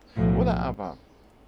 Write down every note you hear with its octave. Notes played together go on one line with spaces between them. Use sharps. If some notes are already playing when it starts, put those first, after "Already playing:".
B1 A2 F3